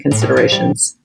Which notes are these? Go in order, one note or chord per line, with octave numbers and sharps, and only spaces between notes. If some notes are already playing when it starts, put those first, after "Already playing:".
A2
B2
F3
G3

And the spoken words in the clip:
considerations